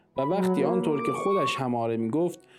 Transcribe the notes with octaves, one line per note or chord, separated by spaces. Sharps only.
B5
F#3
A#3
D6
C#6